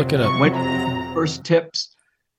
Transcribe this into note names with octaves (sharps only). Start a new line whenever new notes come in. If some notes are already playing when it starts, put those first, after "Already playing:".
Already playing: F2 C3 F#3 C4
C#6
A#5